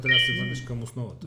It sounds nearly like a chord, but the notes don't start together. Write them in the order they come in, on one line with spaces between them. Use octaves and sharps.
D7 A#6 G7 F#7